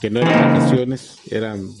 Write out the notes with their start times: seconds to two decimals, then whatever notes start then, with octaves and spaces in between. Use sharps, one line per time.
0.22 E3
0.26 C4
0.30 D#4
0.33 A#3
0.37 C#3